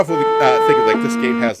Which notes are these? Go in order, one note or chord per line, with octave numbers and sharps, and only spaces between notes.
A4
A#3